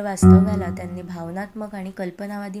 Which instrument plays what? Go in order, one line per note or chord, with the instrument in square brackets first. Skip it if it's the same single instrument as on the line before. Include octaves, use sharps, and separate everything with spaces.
[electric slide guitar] F#2